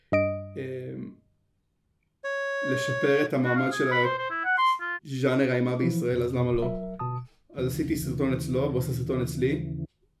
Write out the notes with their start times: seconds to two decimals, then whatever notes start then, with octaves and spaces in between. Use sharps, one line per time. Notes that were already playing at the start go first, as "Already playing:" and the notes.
0.12 G2 D#5 D7
2.24 C#5
3.44 F#4
3.56 F5
3.72 G#4
3.91 B5
4.04 C5
4.18 C5
4.30 E4
4.45 F#5
4.58 C6
4.81 F4
5.82 E3 F3 E4
6.09 F2 C3
6.62 F#3 A#4 E5
6.99 G1 B2 A5 D#6
7.58 D#2 C#3 E3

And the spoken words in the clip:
אמ, לשפר את המעמד של הז'אנר האימה בישראל, אז למה לא? אז עשיתי סרטון אצלו, ועושה סרטון אצלי.